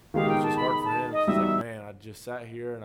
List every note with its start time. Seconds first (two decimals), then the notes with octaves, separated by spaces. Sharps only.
0.14 D#3 G#3 B3 D#4 G4 F5
0.29 G5
0.43 A5
0.56 B5
0.71 B5
0.85 A5
1.13 D#5
1.27 E3 G3 B3 D#4 F#4 E5
1.41 E5